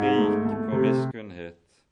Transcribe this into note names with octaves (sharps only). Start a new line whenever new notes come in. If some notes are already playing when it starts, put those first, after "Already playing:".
Already playing: G#2
A3
A3
C3